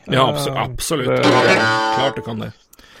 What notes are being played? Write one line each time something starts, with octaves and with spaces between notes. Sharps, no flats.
F#2
B2
A2
F#3
A2